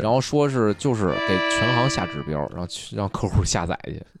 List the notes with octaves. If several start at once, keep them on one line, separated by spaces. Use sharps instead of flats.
E4 D5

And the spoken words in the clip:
然后说是就是给全行下指标，然后去让客户下载去。